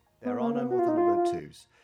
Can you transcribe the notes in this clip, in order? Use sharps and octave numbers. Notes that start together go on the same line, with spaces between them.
B3
A#3
B3
F#4
F4
D#4
F4
F4